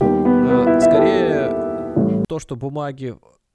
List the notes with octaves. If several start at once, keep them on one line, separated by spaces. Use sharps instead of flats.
D#2 D#3 G3 B3 D#4 G4
B3 B4
B3 B4
E4 E5
E4 E5
A4
G4
A1 A2 G3